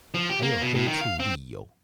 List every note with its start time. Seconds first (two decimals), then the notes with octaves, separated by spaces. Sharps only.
0.14 F3
0.29 G4
0.43 A#3
0.62 B2
0.75 A2
0.88 D#3
1.01 F5
1.20 C4